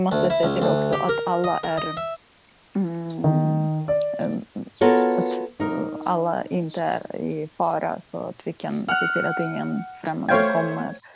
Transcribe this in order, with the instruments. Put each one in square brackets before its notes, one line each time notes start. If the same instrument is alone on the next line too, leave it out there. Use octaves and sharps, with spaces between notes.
[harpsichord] D2
E4
C#2
D2
G4
A#4
D#5
A#4
D#5
E5
[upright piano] D#3
D5
[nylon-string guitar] B3 F4 F#4 A4 A#4 C#5
D#4 A#4
[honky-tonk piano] F#5 [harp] F6 F#6
[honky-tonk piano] A3 C5 G#6 [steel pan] C#5 F5 G5